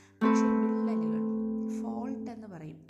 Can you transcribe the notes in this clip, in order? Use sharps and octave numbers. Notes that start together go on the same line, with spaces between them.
A3 C4 B4